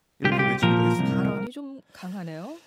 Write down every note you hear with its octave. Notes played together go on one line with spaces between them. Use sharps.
C2 G4
F4
G4
A#2 F3 A#4
C2